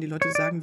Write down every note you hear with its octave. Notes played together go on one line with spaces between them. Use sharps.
C#5
D5